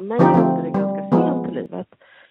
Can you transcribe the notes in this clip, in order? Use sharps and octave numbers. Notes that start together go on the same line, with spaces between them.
D3 F3 C4 D#4 G4
F3 A3 C4
G3
F3 G#3 B3